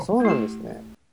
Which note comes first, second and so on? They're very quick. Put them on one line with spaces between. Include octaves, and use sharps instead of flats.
A3 E4 G4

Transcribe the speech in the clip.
そうなんですね。